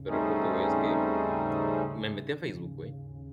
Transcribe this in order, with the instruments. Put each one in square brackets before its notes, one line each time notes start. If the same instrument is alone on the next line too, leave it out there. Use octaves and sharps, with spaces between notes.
[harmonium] G3 A3 C4 C#4 D#4 G#4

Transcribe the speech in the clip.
Pero el punto, güey, es que me metí a Facebook, güey.